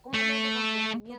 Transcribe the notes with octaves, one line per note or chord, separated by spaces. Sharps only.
A3